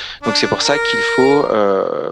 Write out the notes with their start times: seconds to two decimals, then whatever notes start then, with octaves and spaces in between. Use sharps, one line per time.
0.23 D4
0.63 A#4